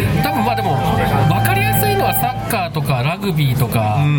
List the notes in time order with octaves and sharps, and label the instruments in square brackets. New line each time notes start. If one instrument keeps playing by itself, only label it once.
[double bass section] A1 [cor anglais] G5